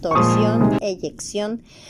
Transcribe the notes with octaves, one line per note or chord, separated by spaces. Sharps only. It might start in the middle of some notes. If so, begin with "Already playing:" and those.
C#6
A#2 F3 G#3 C6 D#6
C3 D#3 G#3